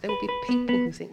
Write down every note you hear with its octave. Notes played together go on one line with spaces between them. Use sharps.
B4
B4
B3
B3